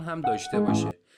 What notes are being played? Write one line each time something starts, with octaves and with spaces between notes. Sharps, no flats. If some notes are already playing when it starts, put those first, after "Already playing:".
F#5
G#3
A1